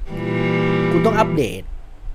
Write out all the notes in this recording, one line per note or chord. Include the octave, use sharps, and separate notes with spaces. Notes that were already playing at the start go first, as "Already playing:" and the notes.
A#2 E3 G3